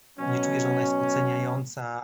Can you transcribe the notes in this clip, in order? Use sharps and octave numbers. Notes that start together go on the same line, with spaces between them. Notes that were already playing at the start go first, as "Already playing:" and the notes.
B2 F#3 C#4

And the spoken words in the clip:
nie czuję, że ona jest oceniająca